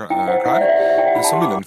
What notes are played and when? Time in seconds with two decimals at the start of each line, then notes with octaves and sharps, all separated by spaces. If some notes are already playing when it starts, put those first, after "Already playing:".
0.10 E4 G5
0.28 C5 F#5
0.45 E4 F#5
0.53 E5
0.61 G4 D5
0.69 E5
0.80 G4 D5
0.89 E5
0.98 E4 G5
1.06 F#5
1.15 E4 B5
1.24 A5
1.33 G4 C6
1.42 D6